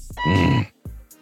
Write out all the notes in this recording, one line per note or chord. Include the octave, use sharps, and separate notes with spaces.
B5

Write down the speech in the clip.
Mm.